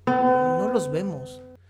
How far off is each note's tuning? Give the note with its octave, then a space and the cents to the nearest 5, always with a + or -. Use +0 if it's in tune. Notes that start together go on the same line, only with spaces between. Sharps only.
B3 +45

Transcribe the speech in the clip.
no los vemos,